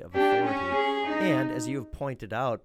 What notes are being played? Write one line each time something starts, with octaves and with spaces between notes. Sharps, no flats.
D4 G4
C#4
G#4
D#4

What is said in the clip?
of authority. And as you have pointed out